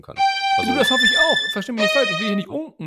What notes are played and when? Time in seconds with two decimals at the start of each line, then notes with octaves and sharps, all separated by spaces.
0.17 G5
0.83 A6
1.78 D#5